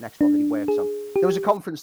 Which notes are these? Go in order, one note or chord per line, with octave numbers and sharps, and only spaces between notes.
D4
G#4
G4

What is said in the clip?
next one that he works on. There was a conference